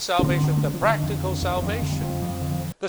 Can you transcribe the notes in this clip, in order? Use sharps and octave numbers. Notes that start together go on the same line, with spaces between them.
D4
D3 C4
D3
A3
D3 G3
F3
D3 D#3
F2
D3
F2 D3
D3
F2 D#3
D3 D#3
G3
F2 F3
F2
D3
F3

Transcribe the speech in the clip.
salvation, the practical salvation, the